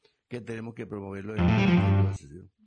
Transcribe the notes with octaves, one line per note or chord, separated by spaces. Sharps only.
F2
A2
G3
F3
G2